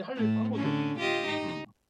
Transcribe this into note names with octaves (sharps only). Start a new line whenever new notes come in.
A2 A3
D3 C#4
F4 G4 D#5
D#4